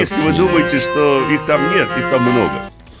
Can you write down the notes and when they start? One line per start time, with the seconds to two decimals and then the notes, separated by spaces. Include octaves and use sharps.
0.11 G3
0.46 F3 C5
1.18 D#3
1.52 F3 G#4
1.88 F3 F4
2.24 G3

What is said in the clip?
Если вы нельзя. думаете, что их там нет, их там много.